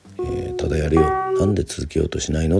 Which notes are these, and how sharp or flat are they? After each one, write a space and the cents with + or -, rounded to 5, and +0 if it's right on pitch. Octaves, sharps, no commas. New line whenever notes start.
F#4 -35
F#4 +45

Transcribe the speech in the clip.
えー、ただやるよ。なんで続けようとしないの？